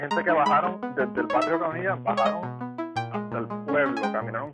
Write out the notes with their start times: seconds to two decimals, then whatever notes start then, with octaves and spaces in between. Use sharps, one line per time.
0.11 G#3 A#5
0.28 D#4
0.46 G#3 B5
0.64 G#3
0.83 B3
0.99 G#3
1.17 D#4
1.30 C#5
1.35 D#4
1.42 E5
1.53 E4
1.71 B2
1.89 B2
2.08 G#3
2.17 C#5
2.25 G#3 D#5
2.43 B2
2.61 B3
2.78 E4
2.96 A#2 G5
3.14 G#3
3.32 A#2
3.50 G#3
3.68 C#4
3.86 C#4
3.97 G#5
4.03 G#3 G5
4.21 A#2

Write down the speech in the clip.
gente que bajaron desde el barrio Caunilla, bajaron hasta el pueblo, caminaron